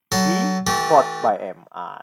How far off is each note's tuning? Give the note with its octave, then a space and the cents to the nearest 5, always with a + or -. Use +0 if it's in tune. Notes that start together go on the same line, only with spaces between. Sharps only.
F#3 +20 A4 +0 C6 +0
E3 -35 A3 +0 G4 -35